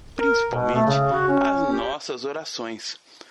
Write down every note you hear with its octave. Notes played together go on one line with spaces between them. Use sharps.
A#4
B2
A3
C#3
F#4
C#4
G4